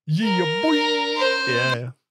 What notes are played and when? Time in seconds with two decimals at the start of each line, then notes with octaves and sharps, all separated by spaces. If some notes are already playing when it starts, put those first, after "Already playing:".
0.24 A#4
1.18 C5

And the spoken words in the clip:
Yeah, boy! Ja, ja,